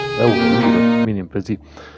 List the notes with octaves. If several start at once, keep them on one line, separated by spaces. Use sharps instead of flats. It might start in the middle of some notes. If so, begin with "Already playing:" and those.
Already playing: C3 G#4
A#2 A#3 G4
A#2 A#3
C3 C4
A#2 A#3 D#4